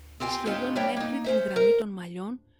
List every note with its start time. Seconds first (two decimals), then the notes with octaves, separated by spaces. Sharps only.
0.20 C4 F4 G4 F#5 G#5
0.45 A2 D#3 C#4 D4 F4 G4
0.76 G3 D4 C#5 E5 G5
0.97 A#3 D#4
1.24 C#4 C5 E5
1.56 A#4